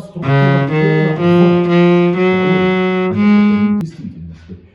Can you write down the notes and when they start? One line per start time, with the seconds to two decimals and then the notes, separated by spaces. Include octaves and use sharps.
0.24 C#3
0.73 D#3
1.21 F3
1.69 F3
2.18 F#3
3.15 G#3